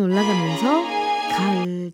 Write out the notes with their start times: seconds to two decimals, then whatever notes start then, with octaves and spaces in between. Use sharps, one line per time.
0.11 A#3 F4 G#4 B5
0.47 C#4 F4 G#4 A#5
0.83 A#3 D#4 G#4 G#5
1.19 A#3 D#4 G#4